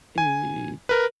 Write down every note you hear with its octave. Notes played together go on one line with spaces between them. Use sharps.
G#5
A#4 B4